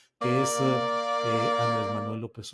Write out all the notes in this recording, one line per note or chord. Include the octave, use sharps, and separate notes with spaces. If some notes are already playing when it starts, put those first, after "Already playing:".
A#3 D5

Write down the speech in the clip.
que es eh, Andrés Manuel López